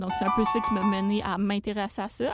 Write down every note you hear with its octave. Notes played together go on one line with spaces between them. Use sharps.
F#5 A5
B5 D6
A5 C#6
A5 C#6
A5 C#6